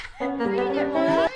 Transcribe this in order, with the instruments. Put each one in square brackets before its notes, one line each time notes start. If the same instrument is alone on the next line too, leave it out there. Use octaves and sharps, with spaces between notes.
[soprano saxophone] B3 [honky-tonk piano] C#4
[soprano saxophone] A#3
[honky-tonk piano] G3
[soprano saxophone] B3
[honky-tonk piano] C#4
[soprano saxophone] D4
[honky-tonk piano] C#4 [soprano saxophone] E4